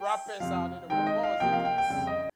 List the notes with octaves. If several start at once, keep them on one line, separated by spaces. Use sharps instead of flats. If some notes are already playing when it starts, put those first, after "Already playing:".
Already playing: G5
F2 C3 F3 C4 F5
D#3 G#3 C4 D#4 G5
D#5
F5
C3 F3 A#3 G5
F5
G5
G5
F2 C#3 G3 G5
D#5